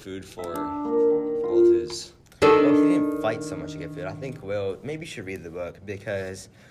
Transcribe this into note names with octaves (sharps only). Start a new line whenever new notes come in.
E5
D4
A#3
D#3
F4
D#3 D4 A4